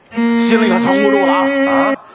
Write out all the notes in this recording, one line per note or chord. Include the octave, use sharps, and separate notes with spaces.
A#3
C#4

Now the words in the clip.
心里可撑不住了啊！啊？